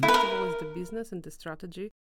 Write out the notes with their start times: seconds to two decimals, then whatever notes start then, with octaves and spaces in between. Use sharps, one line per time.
0.03 E4
0.08 B4
0.14 A#4